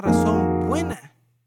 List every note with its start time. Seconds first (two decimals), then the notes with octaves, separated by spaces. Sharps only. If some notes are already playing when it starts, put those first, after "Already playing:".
0.05 F2 D#3 A#3 G#4
0.33 F#4